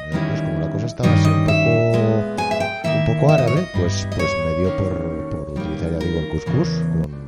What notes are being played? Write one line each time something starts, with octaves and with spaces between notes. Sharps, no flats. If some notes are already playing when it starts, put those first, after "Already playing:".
Already playing: D#5
E2 D#3 G3 C#4 E4
G2 D#3 G3 C#4 D#5
D#5
E5
A#2 G#3 B3
G#5
E5
G5
D#3 A#3 E4 E5
E5
D#5
C#5
D#5
G2 G3 B3 E4
D#5
C#5
D#3 A#3 C#4
D#3 G3 A#3
A#4
E2 C#3 E3